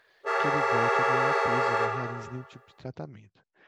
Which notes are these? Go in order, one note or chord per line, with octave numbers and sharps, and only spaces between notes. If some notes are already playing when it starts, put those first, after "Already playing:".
G4 G#4 A#4 C#5 E5 A5